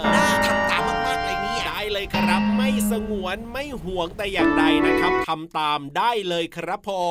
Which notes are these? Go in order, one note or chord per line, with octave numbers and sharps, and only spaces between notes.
B1 F2 G#2 D5 A#5
D3 F5 G5 C6
G#3 C5 A5 A#5
D4 E4 A4
F#4 B4